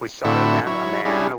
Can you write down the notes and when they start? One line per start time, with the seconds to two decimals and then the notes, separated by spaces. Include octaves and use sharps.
0.24 A2 D3 C4 E4 F#4 A4
0.67 F#3 E4 C#5
1.05 G3 C#4 D4 E4 G#4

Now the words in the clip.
We saw that it meant a man and a